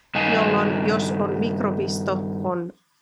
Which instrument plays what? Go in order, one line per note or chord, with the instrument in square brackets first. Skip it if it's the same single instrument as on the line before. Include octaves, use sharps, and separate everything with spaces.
[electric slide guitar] G2 D#3 D#5 F5 G#5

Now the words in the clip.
jolloin jos on mikrobisto on